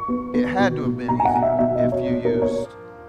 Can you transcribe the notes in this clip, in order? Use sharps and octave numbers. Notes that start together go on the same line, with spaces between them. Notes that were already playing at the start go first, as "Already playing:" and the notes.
Already playing: C#6
B3
B3
B2
B2
B2 A#5
G#5
F#5
B2
E5
B2 E5
D#5
B2
C#5
B2
A#4
A#3
C#5